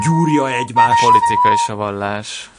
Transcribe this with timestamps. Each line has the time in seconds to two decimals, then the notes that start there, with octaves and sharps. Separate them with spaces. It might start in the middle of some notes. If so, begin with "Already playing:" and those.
Already playing: A#5
0.76 A#5
0.90 A#5
1.05 B5
1.21 A#5
1.36 B5
1.51 A#5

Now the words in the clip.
gyúrja egymást. politika és a vallás.